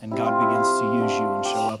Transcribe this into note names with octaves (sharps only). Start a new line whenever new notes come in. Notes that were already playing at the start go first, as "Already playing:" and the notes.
C3 G3 E4
F4
E4
F4
D3 A3
G4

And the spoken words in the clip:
and God begins to use you and show up.